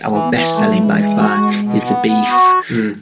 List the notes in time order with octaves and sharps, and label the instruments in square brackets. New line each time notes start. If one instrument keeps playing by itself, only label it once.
[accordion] E3
[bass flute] B3
[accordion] E3
[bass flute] G#3 [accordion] A3
[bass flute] F#3
[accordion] E3
[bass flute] G#3
[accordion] E3
F#4
B2
B2
B3
B3
F#4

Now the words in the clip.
Our best selling by far is the beef, hmm.